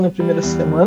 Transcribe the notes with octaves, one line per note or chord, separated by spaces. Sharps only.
G3
E2